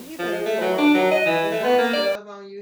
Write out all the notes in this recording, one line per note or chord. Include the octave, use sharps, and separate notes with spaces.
F3
G#3
A3
F#3
D4
F#3
D#5
E3
A3
B3
A#3
D5